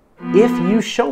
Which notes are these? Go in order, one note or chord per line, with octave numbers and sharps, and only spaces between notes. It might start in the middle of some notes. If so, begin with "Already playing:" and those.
F3 B3